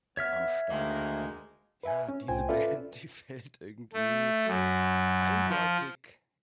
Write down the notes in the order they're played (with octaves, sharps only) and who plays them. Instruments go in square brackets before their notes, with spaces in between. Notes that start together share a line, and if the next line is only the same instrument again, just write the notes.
[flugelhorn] B3 [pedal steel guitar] C#5 E5 F6
[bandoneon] D2 [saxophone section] D#3 A#3 [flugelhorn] G#3
[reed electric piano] B4 E5 G#5
C#4
C2 A2 F4 C5 G5 G#5
C#4 F4 A4 B4 D5 E5
[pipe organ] A3
F#2
F3